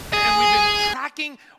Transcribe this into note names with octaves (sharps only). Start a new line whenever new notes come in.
G#4